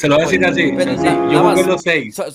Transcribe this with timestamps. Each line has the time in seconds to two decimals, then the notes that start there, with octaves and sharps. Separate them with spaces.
0.23 E2 C3 E3 G3 C#4
0.94 E3 G#3 C#4 F4 G#4